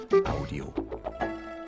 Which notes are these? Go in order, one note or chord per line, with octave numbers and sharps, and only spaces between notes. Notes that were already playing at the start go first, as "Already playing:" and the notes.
G4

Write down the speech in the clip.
Audio.